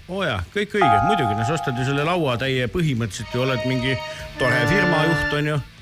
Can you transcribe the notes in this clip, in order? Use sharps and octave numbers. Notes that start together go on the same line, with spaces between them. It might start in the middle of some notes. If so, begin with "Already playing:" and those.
F5 G5 G#5 D#6 F6
D#5 A#5 C#7
D3 D4 A5 F6 A6